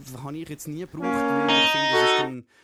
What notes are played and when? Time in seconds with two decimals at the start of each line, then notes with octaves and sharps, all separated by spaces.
1.01 A#3 C#4
1.49 D#4
1.93 F#4 A4